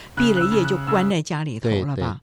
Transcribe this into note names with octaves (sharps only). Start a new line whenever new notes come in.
C#3 F#6
F#6
E6
C#3
F#6
C#3 E6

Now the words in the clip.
毕了业就关在家里头了吧？